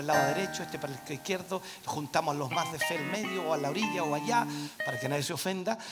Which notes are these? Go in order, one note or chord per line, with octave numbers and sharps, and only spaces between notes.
D#2 D#5 F5 G5 A5 A#5
E3 G5 C6
D#5 G5 A#5
F#3 B3 D#4
C4 F#4 G#4 E5
D3 D4 A5 C6
D#5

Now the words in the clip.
el lado derecho, este para el izquierdo, juntamos a los más de fe al medio o a la orilla o allá, para que nadie se ofenda.